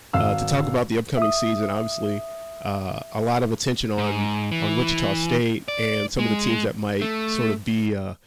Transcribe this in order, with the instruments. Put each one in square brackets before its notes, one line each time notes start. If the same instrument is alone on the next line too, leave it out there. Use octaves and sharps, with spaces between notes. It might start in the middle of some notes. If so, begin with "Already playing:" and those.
[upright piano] G#1 F5 E6
[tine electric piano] E5 D#6
[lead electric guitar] G#2
E3
D5
G#3
[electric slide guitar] A3